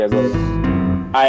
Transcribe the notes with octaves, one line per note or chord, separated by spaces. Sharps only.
B2
G#1 E3
F1 F#2 C4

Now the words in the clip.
agora. A